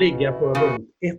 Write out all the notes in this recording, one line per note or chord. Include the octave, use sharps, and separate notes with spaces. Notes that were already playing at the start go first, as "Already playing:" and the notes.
Already playing: C#3
B2
E4
E3
C#3 F#4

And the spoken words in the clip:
ligga på runt